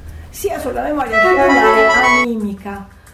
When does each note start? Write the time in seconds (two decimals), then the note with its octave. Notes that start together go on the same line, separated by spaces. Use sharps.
1.12 E5
1.24 F#4
1.37 C#4
1.49 B5
1.62 A4
1.75 E5
1.89 B5
2.03 C#6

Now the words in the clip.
sia sulla memoria cellulare animica,